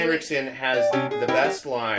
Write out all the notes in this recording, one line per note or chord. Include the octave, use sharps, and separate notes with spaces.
D5 G5
C3 C#4 D4 G4
G#4
E4 G4 A#4 B4 D#5 G5
F#3 G4 A#4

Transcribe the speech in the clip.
Henriksen has the best line.